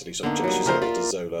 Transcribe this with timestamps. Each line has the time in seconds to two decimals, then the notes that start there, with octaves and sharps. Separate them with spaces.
0.23 D3 A#3 B3 D#4
0.44 F#3 G3
0.66 C#3 F4 A#4 C5 E5
0.82 F4 A#4 D5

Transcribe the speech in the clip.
And he sort of gestures over to Zola,